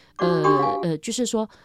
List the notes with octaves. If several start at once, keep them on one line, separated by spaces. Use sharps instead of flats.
D#4 F#4 D5 D6
D4 G4 A5 C6 C#6 D#6
F5 G#5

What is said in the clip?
呃呃，就是说